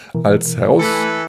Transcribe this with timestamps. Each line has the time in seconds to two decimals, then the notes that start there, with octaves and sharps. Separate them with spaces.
0.15 B2 E3 A#4
0.80 E3 A3 A4 B4